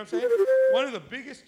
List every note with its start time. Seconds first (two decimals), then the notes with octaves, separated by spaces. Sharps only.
0.12 F4
0.21 B4
0.29 A#4
0.38 G4
0.46 C5